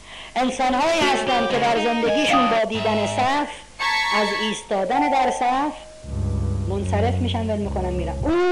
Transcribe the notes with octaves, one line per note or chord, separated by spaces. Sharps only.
A3 F#4
G4
C#3 G#3
D#4
F#2 D#5 G#5
F#3 D4 F5 G5 D#6
G#2 E5
A5 A#5 C#6 G#6 B6 C#7
F#5 G5 A5
C#2 G2
F#2
C#2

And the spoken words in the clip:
انسان هایی هستن که در زندگیشون با دیدن صف از ایستادن در صف منصرف میشن و می‌کنن میرن. او